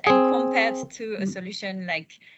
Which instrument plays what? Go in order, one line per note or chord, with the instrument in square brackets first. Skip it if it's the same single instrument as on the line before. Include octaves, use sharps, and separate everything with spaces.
[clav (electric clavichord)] C4 G#4